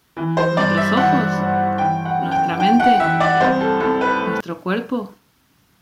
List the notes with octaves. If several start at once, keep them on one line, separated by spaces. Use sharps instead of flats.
E3
C5
G2 D5
E5
E3 F#5
G1
E3 G5
F#5
F#2
G5
D4 G5
F#5
E3 E5
D5
C2 C5
A4
C2 A4
B4
A3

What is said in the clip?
¿Nuestros ojos? ¿Nuestra mente? ¿Nuestro cuerpo?